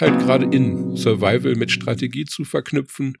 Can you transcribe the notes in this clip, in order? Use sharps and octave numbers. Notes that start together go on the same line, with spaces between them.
A#2 C#3 F#3 B3 C4 D#4